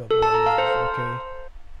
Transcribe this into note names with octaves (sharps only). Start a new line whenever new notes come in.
A4
A5
A#5
F5
C5